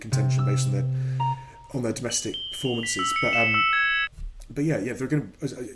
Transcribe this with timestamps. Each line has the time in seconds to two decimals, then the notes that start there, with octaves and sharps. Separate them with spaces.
0.12 C3
0.38 E6
1.20 A#5
2.10 F#7
2.34 G7
2.65 F7
2.83 B6
2.99 E6
3.16 C#7
3.33 E7
3.54 E6
3.73 G#6